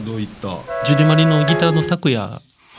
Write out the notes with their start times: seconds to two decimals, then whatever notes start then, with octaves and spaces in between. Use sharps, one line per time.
0.69 B4 C#5 E5
1.48 F3 G#4 G#6